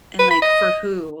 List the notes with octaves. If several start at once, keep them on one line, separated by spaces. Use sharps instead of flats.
B4
B5
D#5